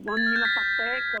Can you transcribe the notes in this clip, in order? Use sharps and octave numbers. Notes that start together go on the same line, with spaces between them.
G#6
A6
F6
G6
B6